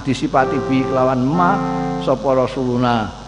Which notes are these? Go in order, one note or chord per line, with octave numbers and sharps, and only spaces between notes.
A2 F3 C4 G4
D3 F3 C4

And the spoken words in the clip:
disipati bi kelawan ma sapa rasuluna